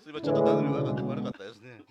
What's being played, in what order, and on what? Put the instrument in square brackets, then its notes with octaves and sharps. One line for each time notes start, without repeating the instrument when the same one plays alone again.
[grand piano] E4
[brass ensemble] A2 E3 G#3 [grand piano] D3 D4
[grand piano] D3 D4
C#3 C#4
B2 B3
G#3
B2 B3